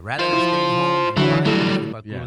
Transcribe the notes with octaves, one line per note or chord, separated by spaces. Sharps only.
F4 C5
E4
D3 E3 F#3
F#3 G3 A3 E4 A4